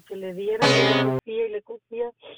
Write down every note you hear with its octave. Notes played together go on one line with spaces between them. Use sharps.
C3 G#3 B3 C#4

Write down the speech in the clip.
que le diera, yo le cosía y le cosía.